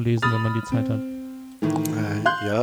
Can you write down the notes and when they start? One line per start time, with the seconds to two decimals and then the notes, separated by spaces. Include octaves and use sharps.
0.22 B5 D#6 F6 A6
0.72 C4
1.62 A2 D#3 E3
2.25 F5 C6 F#6 G6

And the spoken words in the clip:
lesen, wenn man die Zeit hat. Äh, ja,